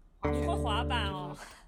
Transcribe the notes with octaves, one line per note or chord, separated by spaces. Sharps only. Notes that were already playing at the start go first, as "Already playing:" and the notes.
D#2 D3